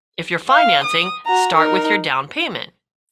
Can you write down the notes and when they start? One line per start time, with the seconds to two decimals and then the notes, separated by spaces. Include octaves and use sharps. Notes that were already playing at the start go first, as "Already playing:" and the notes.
0.51 F5
0.84 D#6
1.26 F#4 A#5
1.55 D#4 A#4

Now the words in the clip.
If you're financing, start with your down payment.